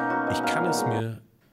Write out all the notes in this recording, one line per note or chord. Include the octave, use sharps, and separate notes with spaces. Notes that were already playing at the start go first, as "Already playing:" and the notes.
Already playing: B2 A#3 C#4 D#4
F#3 F#4
B2 D#5
A#3 F5
A#2
G#3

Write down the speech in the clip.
Ich kann es mir